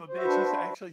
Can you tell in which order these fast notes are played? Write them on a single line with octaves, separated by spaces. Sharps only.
C5 F#4 E5 B4 D4